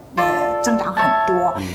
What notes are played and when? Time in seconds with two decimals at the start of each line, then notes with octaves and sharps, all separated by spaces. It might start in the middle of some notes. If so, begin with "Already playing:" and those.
0.17 F4 A4 D5
0.97 C#5 E5 A5